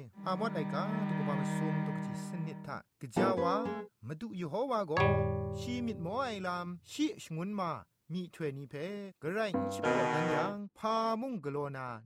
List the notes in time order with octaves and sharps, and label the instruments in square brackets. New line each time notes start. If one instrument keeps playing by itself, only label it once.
[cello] D#3 G3
[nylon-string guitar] A#2 G3 B3 D#4 F4 A4
C#4 B4
G#3
[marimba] F2 A2 D3 [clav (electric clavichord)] G3 C#5
[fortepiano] G2
[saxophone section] B2 D#3 [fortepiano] D#5 F6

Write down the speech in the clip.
อามอดไลกาตุกบามซุมตุกจิสนิทะกจาวามดูยูโฮวาโกชีมิดหมอไอลามชีชงุนมามีถวยนี้เพกระไรอิชิโปรดันยังพามุงกโลนา